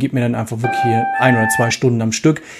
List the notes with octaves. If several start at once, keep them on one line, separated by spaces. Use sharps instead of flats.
G5
A5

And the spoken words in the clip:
gebe mir dann einfach wirklich hier ein oder zwei Stunden am Stück,